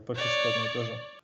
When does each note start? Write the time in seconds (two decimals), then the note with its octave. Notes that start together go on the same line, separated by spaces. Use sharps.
0.15 C#5 D5